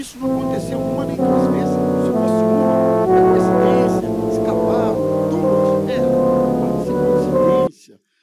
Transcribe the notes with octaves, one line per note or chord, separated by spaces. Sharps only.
B1 A2 E3 C4
C4
F#2 D3 F#3 B3 C4
B3
A2 F3 A3
C4
B1 A2 F#3 F#4
B4
A#1 A2 F3 A3
B4
G2 D#3 G3 C5
C5
D2 C#3 F3 G#3 B3 C5
D#2 D3 F#3 B3 B4
C5